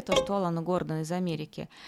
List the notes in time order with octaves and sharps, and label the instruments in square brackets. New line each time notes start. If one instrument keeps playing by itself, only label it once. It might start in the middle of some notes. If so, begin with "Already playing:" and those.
[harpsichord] C#4 C5